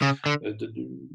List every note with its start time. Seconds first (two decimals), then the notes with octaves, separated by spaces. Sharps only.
0.02 C#3
0.26 D3